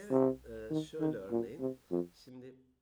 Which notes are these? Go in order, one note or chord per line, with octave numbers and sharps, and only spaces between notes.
C3
D#3
D#3
A#2
C3
F2